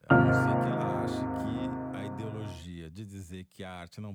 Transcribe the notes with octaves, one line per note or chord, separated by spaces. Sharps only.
D#2 G#2 C3 F4 F6